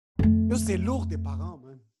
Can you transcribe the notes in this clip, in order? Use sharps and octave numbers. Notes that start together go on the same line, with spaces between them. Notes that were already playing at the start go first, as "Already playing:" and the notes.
F2 A3